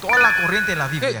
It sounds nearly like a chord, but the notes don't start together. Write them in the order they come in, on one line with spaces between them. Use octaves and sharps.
D7 A6 F#6 D#7 G#6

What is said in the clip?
toda la corriente de la 예, Biblia.